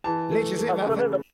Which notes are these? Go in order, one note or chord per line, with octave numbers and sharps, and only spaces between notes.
E3 A5
A3
A3
C#3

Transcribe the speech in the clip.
Lei ci Ah, serve, la, veramente?